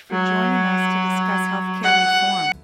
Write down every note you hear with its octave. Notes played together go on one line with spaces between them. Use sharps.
F#3
F#5